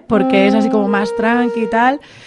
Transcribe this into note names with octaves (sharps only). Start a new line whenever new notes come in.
C4
A#4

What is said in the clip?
Porque es así como más tranqui y tal.